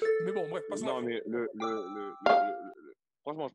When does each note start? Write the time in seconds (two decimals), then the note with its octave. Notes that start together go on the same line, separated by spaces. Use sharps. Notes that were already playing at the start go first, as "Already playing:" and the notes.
0.02 A4 A6
1.60 G5 D6 E6
2.26 F5